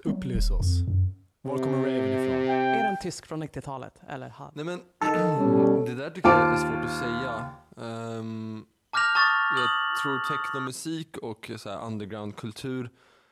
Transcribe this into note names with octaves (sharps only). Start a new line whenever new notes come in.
F#3
D#1
F2
F#2
C3
G5
D#3 A4
B2 G3 C#4
D#2 F4 C5 A5 D6 D7
A5 D6 F6 G6 A#6 F7
A5 C#6 D#6 A6
D#6 F#7
D#6